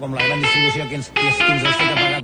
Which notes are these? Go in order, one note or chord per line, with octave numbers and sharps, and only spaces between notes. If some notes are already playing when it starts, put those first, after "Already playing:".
B4
A4
G#4
F4
E4
E4
F4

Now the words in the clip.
com la gran distribució qui ens, qui, qui ens els té que pagar